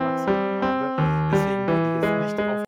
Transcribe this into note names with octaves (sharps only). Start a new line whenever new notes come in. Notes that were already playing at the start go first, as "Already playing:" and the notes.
Already playing: E3 C4
G3
C4
D#2
G3
E3
G#3
G#3